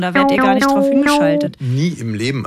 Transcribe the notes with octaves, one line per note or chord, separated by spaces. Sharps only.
C#4
C4
C#4
D4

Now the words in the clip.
Da wärt ihr gar nicht drauf hingeschaltet. Nie im Leben.